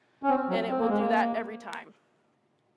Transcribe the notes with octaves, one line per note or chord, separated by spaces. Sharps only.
C#4
C4
F#3
C4
A#3
G#3
A#3